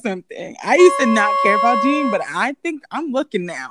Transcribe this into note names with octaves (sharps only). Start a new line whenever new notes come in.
C#5 C6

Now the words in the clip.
something. I used to not care about Dean, but I think I'm looking now.